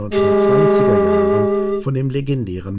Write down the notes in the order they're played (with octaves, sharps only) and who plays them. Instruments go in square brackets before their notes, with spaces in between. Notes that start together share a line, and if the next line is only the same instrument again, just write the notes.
[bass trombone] G#3 [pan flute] G4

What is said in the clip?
1920er Jahren von dem legendären